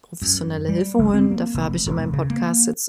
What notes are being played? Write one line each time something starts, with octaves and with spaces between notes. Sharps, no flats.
F#2
G3
F#1
C4
A#3
F1
E1
C#3
A#3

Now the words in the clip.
professionelle Hilfe holen. Dafür habe ich in meinem Podcast jetzt